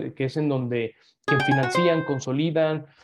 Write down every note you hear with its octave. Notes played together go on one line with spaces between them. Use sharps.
G#4
G5
G#5
F#4
C5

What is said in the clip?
Que es en donde quien financian, consolidan,